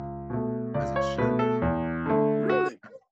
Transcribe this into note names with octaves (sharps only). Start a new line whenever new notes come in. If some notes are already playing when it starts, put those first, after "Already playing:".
Already playing: C#2
B2 A3
C#2 D5
C#5
B2 A3 B4
A4
E2
D3 A3
F#4